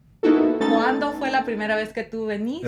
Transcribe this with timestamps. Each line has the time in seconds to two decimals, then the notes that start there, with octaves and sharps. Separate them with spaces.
0.23 A#3 B3 D#4 E4 F#4 A4
0.60 A3 B3 C#4 D#4 A4 A6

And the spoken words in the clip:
¿Cuándo fue la primera vez que tú veniste?